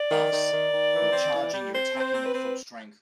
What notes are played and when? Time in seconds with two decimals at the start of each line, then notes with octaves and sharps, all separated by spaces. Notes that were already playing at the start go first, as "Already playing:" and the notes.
Already playing: D5
0.11 D#3
0.31 D#3
0.52 D#3
0.72 D#3
0.93 E3
1.12 C4
1.33 E3
1.52 G3
1.73 C4 C5
1.93 C4
2.00 C5
2.13 C4
2.26 B4
2.33 C4